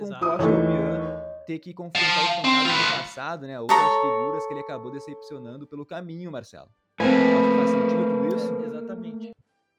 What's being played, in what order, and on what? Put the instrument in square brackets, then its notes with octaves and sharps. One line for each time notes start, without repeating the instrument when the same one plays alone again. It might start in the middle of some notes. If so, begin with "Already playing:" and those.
[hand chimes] F4 E5 [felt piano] D6 D#6
[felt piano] D#2 E3 A3 [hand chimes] C#5 D#5
[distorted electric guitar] F5 A5
C4
F4 B4
[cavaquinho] A4 C#5 A#5
[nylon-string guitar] F3 C4 [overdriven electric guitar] A3 A#3 [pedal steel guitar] B4 G#5